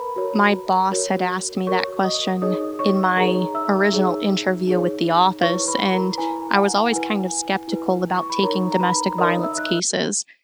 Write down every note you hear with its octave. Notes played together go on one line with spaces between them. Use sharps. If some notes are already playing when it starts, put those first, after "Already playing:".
Already playing: A#4 B4 A#5 B5
F#4 A#4 C#5
F#4 A#4 C#5
F#4 A#4 C#5 C#6
D#5 D#6
D#4 G#4 C#5 D#5 D#6
C#5 C#6
D#4 G#4 A#4 C#5 A#5
E5 E6
D#4 G#4 C#5
D#4 G#4 C#5
E4 B4 C#5 C#6
B4 B5
A#4 A#5
E4 B4 G#5
F#5
E4 B4 G#5
E4 B4
C#6
B5
D#4 A#4 C#5 A#5
A#5
B4 B5
D#4 A#4 C#5 D#5 D#6
E5 E6
F#6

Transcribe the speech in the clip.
My boss had asked me that question in my original interview with the office, and I was always kind of skeptical about taking domestic violence cases.